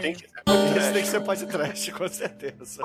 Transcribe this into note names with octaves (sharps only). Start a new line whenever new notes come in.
G#3 D4 G4 A#4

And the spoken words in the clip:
tem que ser pode Esse tem que ser pode trash, com certeza.